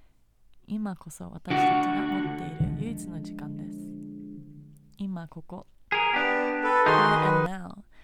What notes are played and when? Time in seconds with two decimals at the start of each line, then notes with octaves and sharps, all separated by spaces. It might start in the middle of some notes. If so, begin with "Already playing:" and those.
1.50 D3 F#4
2.60 D3 F3 G#3
5.92 G#4 A#4
6.14 B3 D4 G4
6.64 A4 B4
6.86 D#3 D#4 F#4 G#4 C6
7.15 B4